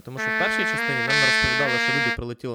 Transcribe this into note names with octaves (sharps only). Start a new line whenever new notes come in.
A3
A#3
A3
A#3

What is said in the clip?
тому що в першій частині нам розповідали, що люди прилетіли